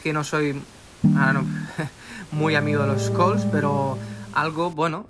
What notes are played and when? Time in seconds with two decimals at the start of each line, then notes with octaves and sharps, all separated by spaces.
1.04 D#3 G3 A#3 D4
2.31 A2 G3 G#3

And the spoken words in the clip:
que no soy muy amigo de los Colts, pero algo, bueno,